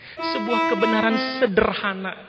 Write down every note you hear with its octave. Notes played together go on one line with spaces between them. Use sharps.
E4
E4
E4
C4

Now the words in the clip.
Sebuah kebenaran sederhana